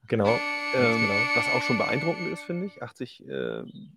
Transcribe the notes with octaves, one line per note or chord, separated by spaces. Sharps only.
D4 C#7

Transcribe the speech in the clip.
Genau, ähm, genau. Was auch schon beeindruckend ist, finde ich, 80 äh,